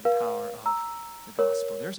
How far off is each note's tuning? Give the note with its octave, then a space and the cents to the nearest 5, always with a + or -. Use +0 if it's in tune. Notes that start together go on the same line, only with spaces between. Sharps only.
A#4 +45 F5 +0
A#5 +0 E6 +0
A#4 +10 C#5 +0